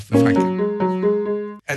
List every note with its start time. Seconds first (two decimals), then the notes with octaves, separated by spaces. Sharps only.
0.13 A#3 C#4
0.36 F#3
0.58 G#3
0.80 F#3
1.03 G#3
1.25 G#3